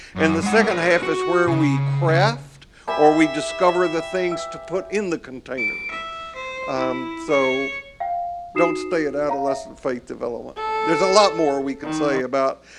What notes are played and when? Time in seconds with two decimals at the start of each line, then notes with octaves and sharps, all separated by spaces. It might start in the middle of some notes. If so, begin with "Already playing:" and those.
0.16 F#2
0.43 G#3 F#5
0.64 A#4 C5
1.02 F#4
1.47 C#3
2.09 C#3
2.88 G4 A#4 E5 G#5 B5
4.31 E5
5.58 D7
5.91 E5
6.36 C5
6.77 E4
7.30 C#5
8.00 F5 G5
8.55 D#4 F#4 D#6 C7 E7
9.28 C#5 F5 A#5
9.47 E5
10.58 A4
11.84 D#3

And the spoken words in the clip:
And the second half is where we craft or we discover the things to put in the container. Um, so don't stay at adolescent faith development. There's a lot more we could say about